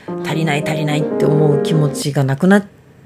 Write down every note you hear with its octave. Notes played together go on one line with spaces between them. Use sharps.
F3
G3
D#4
D4
C4
A#3
G#3
G3
A#3
A#3
C4